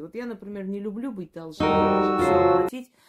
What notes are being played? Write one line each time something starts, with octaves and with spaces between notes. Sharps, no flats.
G#2 G3 D#4 F#4 A#4 E6
C#3 F3 F#3 F4 C5